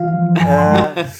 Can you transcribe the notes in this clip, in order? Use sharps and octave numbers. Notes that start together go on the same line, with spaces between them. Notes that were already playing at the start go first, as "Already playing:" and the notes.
Already playing: E3 F4 F5
F3
G2 G#5
C6
G#3